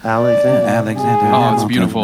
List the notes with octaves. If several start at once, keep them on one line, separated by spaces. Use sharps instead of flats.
D5
G#4